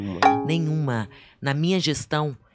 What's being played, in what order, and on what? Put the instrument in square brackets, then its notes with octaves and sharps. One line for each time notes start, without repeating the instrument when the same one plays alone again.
[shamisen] C#3 G5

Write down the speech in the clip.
Nenhuma, né? Nenhuma. Na minha gestão,